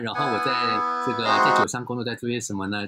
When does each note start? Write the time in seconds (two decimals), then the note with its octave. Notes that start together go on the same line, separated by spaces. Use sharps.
0.14 B3 E4 F#5 G#5
1.25 G#3 C4 D#4 F#4 A#5 C6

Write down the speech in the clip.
然后我在这个在酒商工作在做些什么呢？